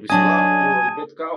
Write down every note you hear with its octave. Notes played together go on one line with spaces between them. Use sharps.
F#3 D4 D#5 G#5 A5 D#6